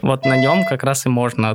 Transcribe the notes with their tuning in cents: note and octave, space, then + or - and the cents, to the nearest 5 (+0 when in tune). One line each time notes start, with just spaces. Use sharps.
E5 +25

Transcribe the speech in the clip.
Вот на нем как раз и можно.